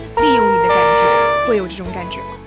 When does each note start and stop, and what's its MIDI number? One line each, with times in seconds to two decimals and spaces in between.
0.17 1.34 70
0.70 1.52 74